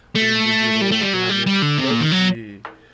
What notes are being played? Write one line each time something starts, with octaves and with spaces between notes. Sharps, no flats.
A3
G3
A3
G3
F#3
G3
G3
D3
C3
A#2
D#3
F#3